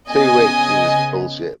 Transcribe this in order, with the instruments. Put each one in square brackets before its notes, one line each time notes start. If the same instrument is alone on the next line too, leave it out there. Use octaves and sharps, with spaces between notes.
[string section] C#3 B3 D#5 G#5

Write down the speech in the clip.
two weeks is bullshit.